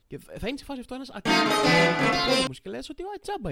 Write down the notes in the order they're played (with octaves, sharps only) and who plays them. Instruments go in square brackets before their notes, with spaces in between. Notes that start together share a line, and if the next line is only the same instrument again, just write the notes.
[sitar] A3 D#4 F4
G#3 D#5
E3 B3 D4
F2 G3 A3
F4
C4 C5